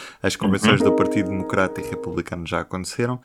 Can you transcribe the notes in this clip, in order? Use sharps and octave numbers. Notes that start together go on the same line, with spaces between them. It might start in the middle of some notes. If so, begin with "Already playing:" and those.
C4 D#4 G#4 A#4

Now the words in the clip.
As convenções uhum. do Partido Democrata e Republicano já aconteceram.